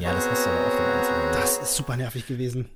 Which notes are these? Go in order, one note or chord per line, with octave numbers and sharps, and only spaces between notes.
B3 C4 F#4 G#4 C#5 A#5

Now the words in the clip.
Ja, das hast du aber oft im Einzelhandel. Das ist super nervig gewesen.